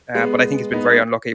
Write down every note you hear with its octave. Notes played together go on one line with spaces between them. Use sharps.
G#3 B3
B3 D#4